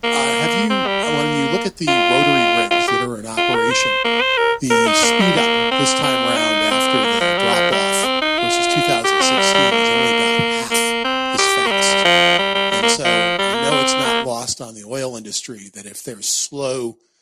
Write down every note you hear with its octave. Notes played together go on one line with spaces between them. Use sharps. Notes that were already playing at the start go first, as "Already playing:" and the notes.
A#3
C4
G3
A#3
F4
F4
G4
F4
A#4
C5
A#3
C5
A#4
A#4
D#4
A#3
G3
A#3
C4
C4
D#4
C4
A#3
F3
G3
F3
G3
C4
D#4
F4
G4
C4
G3
G3
A#3
A#3
C4
G4
A#3
G3
F3
G3
G3
G3
A#3
F3
G3
A#3
C4
A#3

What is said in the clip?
Uh, have you, when you look at the rotary rigs that are in operation, the speed up this time around after the drop off versus 2016 is only about half as fast. And so I know it's not lost on the oil industry that if they're slow